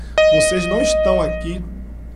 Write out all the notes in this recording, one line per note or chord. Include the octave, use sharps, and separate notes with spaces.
D#5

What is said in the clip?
Vocês não estão aqui